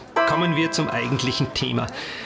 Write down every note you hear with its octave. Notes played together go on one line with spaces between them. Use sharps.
E4 C5 B5 D6